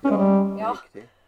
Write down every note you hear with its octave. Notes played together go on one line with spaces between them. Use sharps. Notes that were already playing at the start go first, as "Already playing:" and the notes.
C#4
G#3
G3